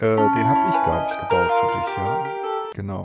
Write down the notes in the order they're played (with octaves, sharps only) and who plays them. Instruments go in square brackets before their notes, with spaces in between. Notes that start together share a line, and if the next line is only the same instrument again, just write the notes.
[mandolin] C#4 [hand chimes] A5
[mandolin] E4
[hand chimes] A5
[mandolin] C#4
[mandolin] B4 [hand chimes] G#5
[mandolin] D#5
G5
[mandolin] A#4 [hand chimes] A#5
[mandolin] F4
F4
G4
A#4
G4
A4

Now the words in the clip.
Äh, den habe ich, glaube ich, gebaut für dich, ja. Mhm. Genau.